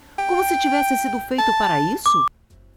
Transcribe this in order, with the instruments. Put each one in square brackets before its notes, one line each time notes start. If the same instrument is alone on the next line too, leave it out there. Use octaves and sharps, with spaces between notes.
[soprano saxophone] G5
A5
[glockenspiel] D6